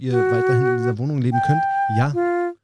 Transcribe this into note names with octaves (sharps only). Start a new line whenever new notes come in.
F#4
G5
F4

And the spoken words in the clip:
ihr weiterhin in dieser Wohnung leben könnt, ja,